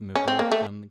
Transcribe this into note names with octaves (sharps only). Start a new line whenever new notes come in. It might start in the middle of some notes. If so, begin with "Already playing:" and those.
C#4
C4
A#3
A3